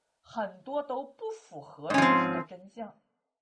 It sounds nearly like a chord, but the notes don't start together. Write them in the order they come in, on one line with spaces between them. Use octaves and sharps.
G#2 C#4 F3 C4